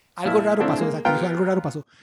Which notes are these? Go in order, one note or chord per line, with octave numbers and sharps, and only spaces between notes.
A#2 F3 E4
D3 F3 A3 C4 D4 E4
G#3 A#3
B3 F4 A#4 G5 A#5